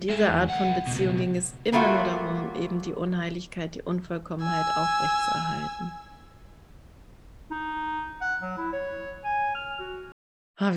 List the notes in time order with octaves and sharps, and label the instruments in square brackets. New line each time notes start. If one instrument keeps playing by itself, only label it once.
[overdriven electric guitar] G#3 E4
E2
C2 F#5
C#2 B2
[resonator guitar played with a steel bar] F#3 G3 A3 A#3 F4 F#4
[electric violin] G#5 E6
[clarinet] D#4
F#5
F#3
E4
C#5
G#5
F6
F#4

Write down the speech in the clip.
dieser Art von Beziehung ging es immer nur darum, eben die Unheiligkeit, die Unvollkommenheit aufrechtzuerhalten. Ah,